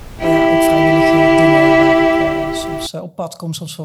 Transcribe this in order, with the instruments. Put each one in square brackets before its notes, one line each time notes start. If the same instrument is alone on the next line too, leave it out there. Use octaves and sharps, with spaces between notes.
[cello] E4 G4